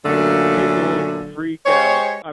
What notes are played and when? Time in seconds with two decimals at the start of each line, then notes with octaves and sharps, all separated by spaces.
0.06 F#2 A#2 D3 F#3 A3 A#3
1.66 G#3 G4 C5 C#5